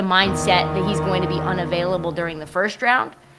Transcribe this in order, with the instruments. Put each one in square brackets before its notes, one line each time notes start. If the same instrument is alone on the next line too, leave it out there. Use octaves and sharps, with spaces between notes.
[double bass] E2 D#3